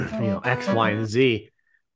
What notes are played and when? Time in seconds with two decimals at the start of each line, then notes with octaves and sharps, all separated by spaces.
0.12 A3
0.21 G3
0.44 B3 B4
0.67 G3 C#4 C#5
0.83 F#3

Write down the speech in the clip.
you know, X, Y, and Z."